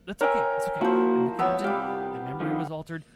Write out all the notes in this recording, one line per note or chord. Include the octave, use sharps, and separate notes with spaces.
A#4 C#5 E5 G5 G#5
F3 A#3 E4 F#4 C5
F3 B3 E4 C#5 E6
C2 G3 G4 F5
D3 D#3 F3